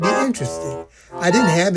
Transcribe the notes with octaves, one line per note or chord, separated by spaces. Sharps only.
G3 G#3 D#4 G4 G#4 C5
E2
C3 F3
G2 E3 A5 A#5 F6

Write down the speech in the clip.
be interesting. I didn't have